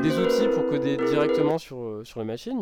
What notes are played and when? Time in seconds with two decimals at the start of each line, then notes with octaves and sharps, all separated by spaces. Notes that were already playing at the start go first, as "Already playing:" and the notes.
Already playing: A#3 C#4 F#4
0.10 C5
0.18 A#4
0.24 B4
0.40 C4 E4 A4
0.99 C4 E4 G#4 A#4
1.29 B4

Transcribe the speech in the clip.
des outils pour coder directement sur, sur les machines.